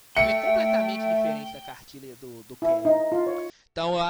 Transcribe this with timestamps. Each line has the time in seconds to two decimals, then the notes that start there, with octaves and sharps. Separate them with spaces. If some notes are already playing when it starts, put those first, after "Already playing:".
0.17 A3 E5 G5 C#7
2.62 E4
2.85 D#4
3.12 F4
3.27 C#5